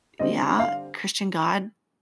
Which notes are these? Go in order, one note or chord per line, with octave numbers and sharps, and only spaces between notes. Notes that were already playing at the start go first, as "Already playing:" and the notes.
D3 G3 C4 D#5
F5